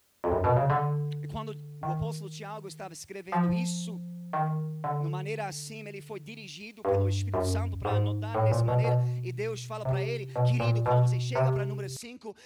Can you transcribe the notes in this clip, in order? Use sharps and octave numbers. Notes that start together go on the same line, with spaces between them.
F2
F#2
B2
C#3
D3
D#3
F3
D#3
D3
G2
F#2
G#2
A2
A#2
B2
B2
C3
B2
A#2
B2
C3